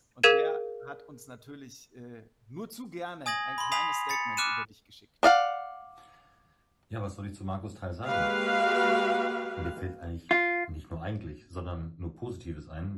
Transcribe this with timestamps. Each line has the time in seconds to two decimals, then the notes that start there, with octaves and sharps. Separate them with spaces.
0.23 G#4 A#4 F5 G#6 D#7 E7
3.26 G#5 D#6 G#6 A#6 F#7
3.58 B5 C6
3.72 G#5 B5 D#6 B6 C7 F7
4.09 B5 A6 C#7
4.37 D6 F6 F#6 C#7 D#7 E7
5.23 D4 D5 F5 F#5
8.06 G#3 A#3 F#4 G4 B4 F5
10.31 F4